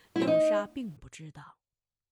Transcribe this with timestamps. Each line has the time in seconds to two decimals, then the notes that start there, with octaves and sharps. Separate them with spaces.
0.16 E4
0.22 C4
0.27 D#4